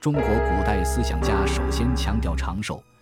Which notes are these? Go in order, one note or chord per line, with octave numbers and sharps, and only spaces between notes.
C2 G#4 A#4 E5
E2 C#4 G4